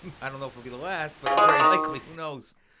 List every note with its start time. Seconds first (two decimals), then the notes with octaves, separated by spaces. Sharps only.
1.26 C#3
1.37 G#3
1.49 D4
1.60 D#3